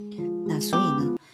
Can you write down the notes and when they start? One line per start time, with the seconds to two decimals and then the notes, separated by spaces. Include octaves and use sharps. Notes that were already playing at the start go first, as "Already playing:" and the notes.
Already playing: G#3
0.18 F3
0.46 G#3
0.73 B3 G4
1.00 F3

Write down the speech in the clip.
那所以呢，